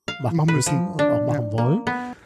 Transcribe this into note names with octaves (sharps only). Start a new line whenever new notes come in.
F5
B4
F3
D4
A#3
B3